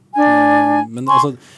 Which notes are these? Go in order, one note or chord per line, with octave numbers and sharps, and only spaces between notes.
D4 G#5
G#5 C6 C#6